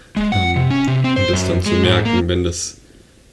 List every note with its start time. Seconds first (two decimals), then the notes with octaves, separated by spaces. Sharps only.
0.16 G#3
0.32 F#5
0.56 C3
0.70 C#4
0.88 C3
1.04 C4
1.16 C5
1.33 F#2
1.66 G#3
1.84 G#2
2.05 A#3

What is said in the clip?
Ähm, und das dann zu merken, wenn das